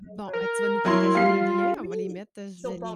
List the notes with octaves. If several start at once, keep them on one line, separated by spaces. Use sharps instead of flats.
A#4
F#3 E4 C6
G3 F4 C7